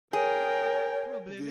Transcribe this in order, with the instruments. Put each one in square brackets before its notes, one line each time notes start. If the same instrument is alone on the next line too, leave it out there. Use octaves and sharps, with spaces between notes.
[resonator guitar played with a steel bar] G#4 [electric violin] A#4 G5 [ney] C#5